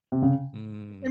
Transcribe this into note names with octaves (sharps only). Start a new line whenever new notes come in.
C3
C#3